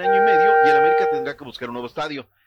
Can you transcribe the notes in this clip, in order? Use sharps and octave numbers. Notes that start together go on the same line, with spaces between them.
A#4 G5